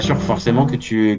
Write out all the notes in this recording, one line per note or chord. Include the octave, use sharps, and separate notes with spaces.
C#2 G#2 F3 G3
D#3 B3